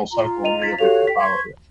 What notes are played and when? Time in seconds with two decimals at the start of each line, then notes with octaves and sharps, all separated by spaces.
0.11 F4 A#5
0.44 D#5 D#7 F7
0.62 G#6 A6 B6
0.79 F#4 G4 A4 C#5 F5 F7
1.07 G5 B6
1.19 C6 C#6 G#6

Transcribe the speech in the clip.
usar como medios de pago. digamos,